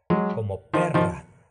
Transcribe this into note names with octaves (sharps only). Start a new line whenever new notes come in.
F#3 G#3
D#3 F3
D#3 F3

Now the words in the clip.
como perra